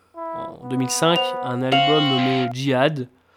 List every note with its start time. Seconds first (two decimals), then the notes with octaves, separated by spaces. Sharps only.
0.16 E4
0.63 B3
1.16 C5 F#5 F7
1.72 C4 F#4 F5 F7
2.18 F#2 C#3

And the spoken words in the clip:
en 2005 un album nommé Djihad.